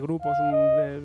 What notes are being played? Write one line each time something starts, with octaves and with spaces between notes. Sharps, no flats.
F5
D#5